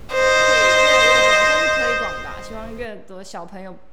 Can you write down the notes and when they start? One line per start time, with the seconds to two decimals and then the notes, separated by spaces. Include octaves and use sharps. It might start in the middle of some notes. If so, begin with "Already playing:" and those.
0.14 C5 D#5